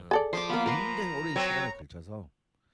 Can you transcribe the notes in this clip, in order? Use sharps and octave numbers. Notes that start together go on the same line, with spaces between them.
G#4 A4 D5
F3 C6 D6
A#3 B3 F4 B5
A#4 B4 A#5 C6
F#3 C4 C#5